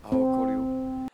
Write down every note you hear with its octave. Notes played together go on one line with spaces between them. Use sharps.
C4